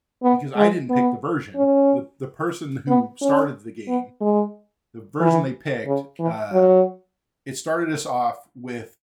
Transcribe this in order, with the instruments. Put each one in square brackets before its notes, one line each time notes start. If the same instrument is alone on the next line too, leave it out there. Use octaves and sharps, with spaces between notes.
[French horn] B3
G#3
B3
C#4
B3
C#4
B3
G#3
E3
C#3
E3
F#3